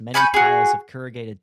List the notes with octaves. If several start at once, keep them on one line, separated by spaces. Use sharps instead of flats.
G#5 B5 C#6 G6
F#4 G#4